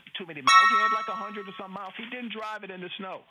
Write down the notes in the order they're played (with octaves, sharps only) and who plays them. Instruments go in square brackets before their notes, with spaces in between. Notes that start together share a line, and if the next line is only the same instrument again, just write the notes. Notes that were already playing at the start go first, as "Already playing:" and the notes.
[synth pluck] C#6 E6 A#6